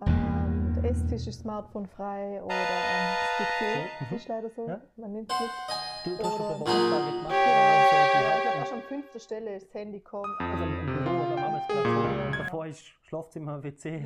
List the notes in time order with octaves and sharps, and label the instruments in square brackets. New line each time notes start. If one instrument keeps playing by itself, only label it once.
[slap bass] E1 E2 G2 A#3
[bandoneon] B4 D#5 F5 A5 A#5
[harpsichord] C5 F#5
D#5 G#5
A5
A#2 F#3 D#4 G#4
[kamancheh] G4 C#5
[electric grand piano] D#6
F2
C3
F4
G5
G#4
A#2
C#2
G#6